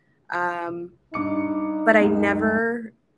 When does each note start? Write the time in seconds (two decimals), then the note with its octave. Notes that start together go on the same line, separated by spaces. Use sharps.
1.14 G2 D#4 D6 C#7
2.01 C#2 F#2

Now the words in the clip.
Um, but I never